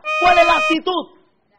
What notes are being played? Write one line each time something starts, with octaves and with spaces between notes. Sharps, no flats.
D#5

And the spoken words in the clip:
cuál es la actitud.